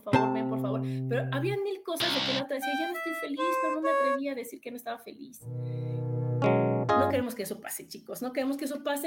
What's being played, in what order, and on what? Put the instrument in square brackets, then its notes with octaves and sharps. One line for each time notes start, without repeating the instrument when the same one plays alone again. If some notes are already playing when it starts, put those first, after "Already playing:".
[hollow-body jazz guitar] C3 C5 A5
[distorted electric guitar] C2
[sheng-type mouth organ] G5
E5
C5
C#5
[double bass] B2 D#3
[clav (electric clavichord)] F#3 G#3 C#4
[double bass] G2 C#4 [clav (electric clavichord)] F4 G#4 D#5